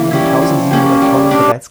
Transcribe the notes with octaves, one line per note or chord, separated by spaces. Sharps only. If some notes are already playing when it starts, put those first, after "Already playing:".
Already playing: E3 A#3
G3 C#4 E4
F3
A#3 C#4 G4
G3
D4 G4 A#4